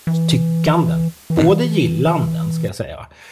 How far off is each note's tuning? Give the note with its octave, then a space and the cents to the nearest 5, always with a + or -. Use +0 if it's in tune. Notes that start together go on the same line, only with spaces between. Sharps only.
E3 +5
E3 -15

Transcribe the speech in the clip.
tyckanden. Både gillanden ska jag säga.